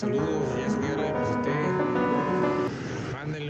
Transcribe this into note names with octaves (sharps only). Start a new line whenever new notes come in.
G#3
D#2
D#3
B3
G#3
D#2
D#3
B3
B3
D3
F#3
D4
B3
D3
F#3
D4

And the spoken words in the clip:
saludos y eso que ya le deposité. Mándenle